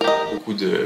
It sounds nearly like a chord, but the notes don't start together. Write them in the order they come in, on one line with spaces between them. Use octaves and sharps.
A#4 G4 D#5